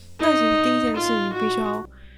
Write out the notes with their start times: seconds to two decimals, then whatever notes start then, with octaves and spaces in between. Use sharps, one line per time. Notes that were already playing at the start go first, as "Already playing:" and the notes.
0.20 D#4
0.96 F4
1.33 F#4